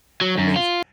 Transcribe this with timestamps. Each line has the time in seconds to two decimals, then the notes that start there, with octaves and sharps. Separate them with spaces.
0.21 F#3
0.38 F#2
0.56 F4